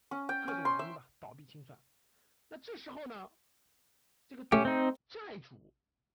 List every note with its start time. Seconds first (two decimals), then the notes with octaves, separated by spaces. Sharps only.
0.11 C#4
0.29 G5
0.48 C#4
0.65 C6
0.79 E5
4.52 A3 C#4 G4
4.65 C4 D#4